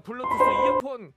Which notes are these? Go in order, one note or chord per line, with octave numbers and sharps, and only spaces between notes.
C6
B5
C5 C6